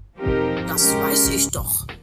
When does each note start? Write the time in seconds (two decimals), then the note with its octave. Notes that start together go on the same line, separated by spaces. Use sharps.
0.17 F3 C4 D#4 G4 A#4
0.79 C#3 G#3 C#4 G4 A#4